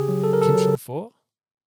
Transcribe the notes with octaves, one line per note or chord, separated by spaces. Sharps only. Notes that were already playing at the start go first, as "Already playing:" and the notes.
Already playing: C#3 G4 G#4
F#3
A4
A#4
A4
F#3